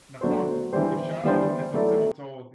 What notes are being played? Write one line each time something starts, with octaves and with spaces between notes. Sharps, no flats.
F#3 A3 D4 F#4 C5
E3 G3 D4 G4 C5
E3 G3 D4 G4 C5
F#3 A3 E4 A4 D5